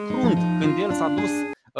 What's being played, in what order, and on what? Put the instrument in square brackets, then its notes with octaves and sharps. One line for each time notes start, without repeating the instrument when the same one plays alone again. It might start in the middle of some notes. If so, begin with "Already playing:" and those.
Already playing: [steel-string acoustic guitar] G#3
D#4
[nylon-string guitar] F3
[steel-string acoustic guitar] D#4
F4
D4
G#4